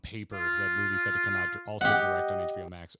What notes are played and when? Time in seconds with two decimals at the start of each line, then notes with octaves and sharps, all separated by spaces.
0.33 F4
1.81 G4 D#5 F#5